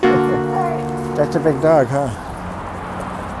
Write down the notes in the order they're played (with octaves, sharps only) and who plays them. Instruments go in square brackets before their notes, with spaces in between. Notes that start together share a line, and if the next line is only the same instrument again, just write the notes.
[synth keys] D3 A#3 F4 F#4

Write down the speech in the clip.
that's a big dog, huh?